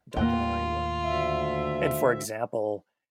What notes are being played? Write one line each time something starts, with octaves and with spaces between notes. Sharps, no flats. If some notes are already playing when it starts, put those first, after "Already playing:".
D#2 A2 A#3 F4 F#5 G5
D2 E5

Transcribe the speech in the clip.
documentary work. And for example,